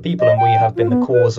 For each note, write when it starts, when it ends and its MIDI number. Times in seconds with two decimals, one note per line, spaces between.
0.19 0.31 75
0.37 0.66 79
0.75 0.89 65
0.89 1.03 59
1.11 1.24 71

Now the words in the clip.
people and we have been the cause